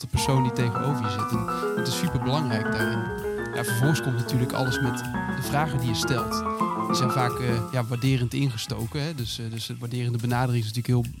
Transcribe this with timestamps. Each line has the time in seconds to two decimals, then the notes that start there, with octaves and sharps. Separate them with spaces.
0.16 A#3 A5
0.26 A#5
0.31 B2
0.36 A#5
0.45 A#3
0.60 F#3 F6
0.75 B3 E6
0.89 B2
1.04 B3 E6
1.19 B3 D6
1.33 F3 C#6
1.48 B3 E6
1.62 G#3 F6
1.77 F3 G6
1.92 B3
2.07 B2
2.21 B2
2.36 B2
2.50 A3 G#6
2.65 A3 F#6
2.80 A#2 G6
2.94 F#3
3.09 G#3
3.24 G#3
3.38 A#2 A6
3.53 G#3 G#6
3.67 G3 G6
3.82 A#2 F#6
3.97 A#2
4.12 A#2
4.26 A3
4.41 C#3
4.55 C#3 F6
4.65 F#6
4.70 C#3 G6
4.85 B2
4.99 B2
5.14 F#3 G#6
5.29 F#3 G#6
5.44 A2
5.58 B3
5.72 E3
5.88 E3
6.02 A#2 F6
6.17 A3 D#6
6.31 A3 D6
6.46 A3 C#6
6.60 F3 C6
6.70 B5
6.75 A2 C6
6.90 F3 D6
7.00 D#6
7.04 F3
7.10 E6
7.19 G#3
7.34 G#3
7.49 F3